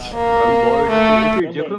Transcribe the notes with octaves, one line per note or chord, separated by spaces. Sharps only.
A#3
A3